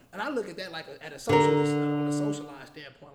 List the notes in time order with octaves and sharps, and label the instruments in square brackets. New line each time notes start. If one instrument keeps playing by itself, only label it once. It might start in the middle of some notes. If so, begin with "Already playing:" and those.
[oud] D3 A#4